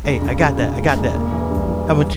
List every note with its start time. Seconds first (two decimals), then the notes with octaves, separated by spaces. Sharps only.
0.04 E1
0.22 C#3
0.40 C#3
0.58 C#3
0.77 E1
0.95 E1
1.14 A#3
1.32 E3
1.51 G2
1.68 E3
1.87 G2